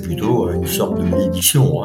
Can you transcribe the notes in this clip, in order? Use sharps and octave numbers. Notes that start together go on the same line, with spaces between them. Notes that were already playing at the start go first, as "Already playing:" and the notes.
Already playing: G3
F3
F3
G4
G3
A3
C5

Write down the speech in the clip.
plutôt une sorte de malédiction